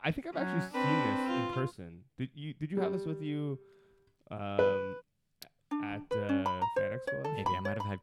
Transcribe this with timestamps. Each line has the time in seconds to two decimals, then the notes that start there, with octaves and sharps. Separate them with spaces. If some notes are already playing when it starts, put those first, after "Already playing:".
0.33 F#3 C#4
0.73 C4 D4 B4
1.26 F4
2.77 G3
4.59 B4
5.71 D4
6.11 B4
6.29 C#4
6.46 B5
6.62 A#5
6.76 C5
7.07 C#5
7.24 A4
7.46 B5
7.65 C#5
7.80 B5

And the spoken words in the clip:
I think I've actually seen this in person. Did you Did you have this with you? Um, at uh, Fan Expo. last maybe year? I might have had